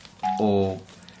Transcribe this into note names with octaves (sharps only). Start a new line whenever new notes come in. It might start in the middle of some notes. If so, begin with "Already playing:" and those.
G3 F#5 G#5